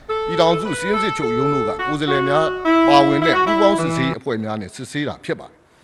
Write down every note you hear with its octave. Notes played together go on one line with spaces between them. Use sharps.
A4
B4
A4
A4
F#4
F#4
E4
E4
F#4
E4
E3